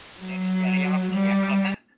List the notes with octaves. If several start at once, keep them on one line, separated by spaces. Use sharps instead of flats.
F#3
G3